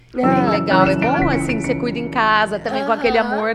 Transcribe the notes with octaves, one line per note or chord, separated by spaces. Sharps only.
F#2 C#3 E3 E6
E6
F#2 C#3 E3 F#6
E7
D7
C#2 C#3 E3 B6
C#7
D7
C#3 E3 C#7